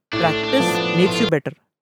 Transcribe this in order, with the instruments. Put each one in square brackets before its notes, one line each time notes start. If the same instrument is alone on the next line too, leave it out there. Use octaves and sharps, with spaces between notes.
[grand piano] A2 [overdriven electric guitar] D4
[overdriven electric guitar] D4
[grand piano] F3 B3
[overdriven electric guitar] D4
[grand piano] A2 [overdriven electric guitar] F4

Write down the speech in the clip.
प्रैक्टिस मेक्स यू बेटर